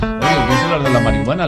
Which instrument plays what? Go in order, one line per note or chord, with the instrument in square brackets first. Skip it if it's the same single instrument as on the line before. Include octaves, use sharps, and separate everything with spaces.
[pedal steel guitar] A3
[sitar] F#3 D#4 E4 [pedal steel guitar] B4
[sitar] C4 D4 C5
[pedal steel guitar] C#3 C#4 [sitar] E4 C#5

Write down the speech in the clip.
Oye, díselo las de la marihuana.